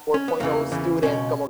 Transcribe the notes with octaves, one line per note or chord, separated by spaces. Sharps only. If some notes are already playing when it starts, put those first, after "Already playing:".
C#4
B3
E2 C#3 E3 A#3
E2 C#3 E3
C#2 B2 C#4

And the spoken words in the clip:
4.0 student, como